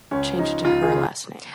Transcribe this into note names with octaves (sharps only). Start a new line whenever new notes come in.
C#2 C#4
F3 D#4
C#2 F4
G#4
C#3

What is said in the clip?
changed to her last name.